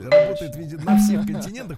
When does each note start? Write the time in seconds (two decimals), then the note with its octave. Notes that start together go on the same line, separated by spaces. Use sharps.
0.12 D5
0.88 G#3